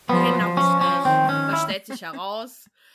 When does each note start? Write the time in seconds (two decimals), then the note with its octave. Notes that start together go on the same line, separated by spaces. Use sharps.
0.09 F3 B3
0.57 F3 C#4
0.81 C#4
1.05 D#3 C4
1.29 C#4
1.53 E4